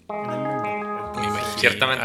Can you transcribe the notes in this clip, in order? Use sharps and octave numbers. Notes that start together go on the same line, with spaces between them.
G#3
D#4
G#4
G#3
G#4
G#3
G#4
G#3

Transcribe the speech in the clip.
en el mundo. Entonces, Me imagino. Ciertamente.